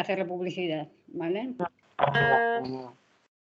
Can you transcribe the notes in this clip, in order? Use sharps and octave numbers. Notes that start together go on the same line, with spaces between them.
A#3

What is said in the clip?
hacerle publicidad, ¿vale? Para nada, para nada.